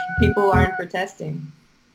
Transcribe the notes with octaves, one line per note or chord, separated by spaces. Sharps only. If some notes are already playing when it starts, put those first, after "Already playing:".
Already playing: F#5
E2 B2 G#3
E2 B2 G#3